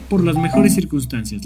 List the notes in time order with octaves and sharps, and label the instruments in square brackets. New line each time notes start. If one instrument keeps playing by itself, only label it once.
[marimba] C3
G5
E3 A3 C4 E5